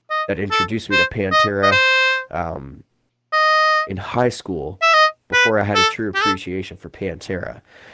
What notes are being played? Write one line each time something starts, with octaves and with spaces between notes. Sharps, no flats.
D#5
A4
C5
D#5
D#5
C5
D#5
E5
D#5
B4
A4
G4
A4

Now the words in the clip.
that introduced me to Pantera um, in high school. Before I had a true appreciation for Pantera,